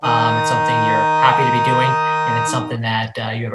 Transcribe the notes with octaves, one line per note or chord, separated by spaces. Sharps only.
D#3 D#4 D#6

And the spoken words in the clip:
Um, it's something you're happy to be doing, and it's something that uh, you have